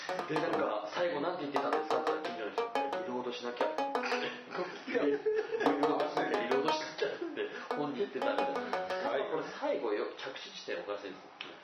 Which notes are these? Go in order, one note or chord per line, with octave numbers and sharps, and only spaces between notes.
F#3
F3
F3
D#3
C#3
D#3
D#3
D#3
F3
A#3
C#4
F#3
D#4
C#4
B3
B3
D#3
D#3
F3
F#3
G#3
B3
D#4
B3
C#4
C#4
B3
F#3
F#3